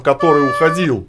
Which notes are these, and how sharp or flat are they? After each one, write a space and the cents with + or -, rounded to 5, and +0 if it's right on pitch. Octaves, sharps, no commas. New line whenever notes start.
D5 -25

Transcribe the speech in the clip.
который уходил